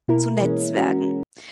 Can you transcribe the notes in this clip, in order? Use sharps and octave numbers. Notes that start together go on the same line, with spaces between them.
B2 A#3 E4 A#4
E3 G#3 C#4
G#3 C#4 F#4 A#4